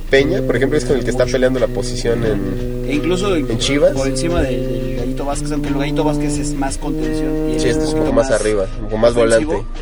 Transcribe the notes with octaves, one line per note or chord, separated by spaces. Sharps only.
C3
B2
B2
G2
B2
C3
D3
D#3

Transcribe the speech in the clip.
Peña, por ejemplo, es con el que está peleando la posición en... E incluso ¿En Chivas? por encima de- del Gallito Vázquez, aunque el Gallito Vázquez es más contención y él Sí, es este es un poco más arriba, un poco más ofensivo, volante.